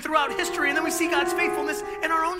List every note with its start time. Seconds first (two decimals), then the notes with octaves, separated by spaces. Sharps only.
0.15 A#4
0.27 G4
0.38 F4
0.49 F#4
0.60 F#4
0.72 F4
0.83 E4
0.94 F4
1.06 F4
1.17 F#4
1.28 G4
1.39 G#4
1.50 G#4
1.83 G4